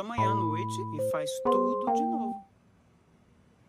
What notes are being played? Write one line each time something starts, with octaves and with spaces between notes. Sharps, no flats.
A2 B5
C5
B3 G#4 C5 C6
A#3 G5